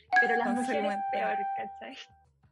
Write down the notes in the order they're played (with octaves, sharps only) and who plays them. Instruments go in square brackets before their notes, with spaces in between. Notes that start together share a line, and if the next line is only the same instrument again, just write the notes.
[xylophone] F#5 G#6 [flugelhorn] G5